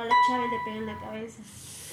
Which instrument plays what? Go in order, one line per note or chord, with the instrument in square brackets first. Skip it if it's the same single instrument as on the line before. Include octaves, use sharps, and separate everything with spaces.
[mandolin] B5